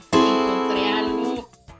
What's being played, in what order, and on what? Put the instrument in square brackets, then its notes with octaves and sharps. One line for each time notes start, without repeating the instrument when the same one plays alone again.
[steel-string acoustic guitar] C4 E4 F#4 G#4 A4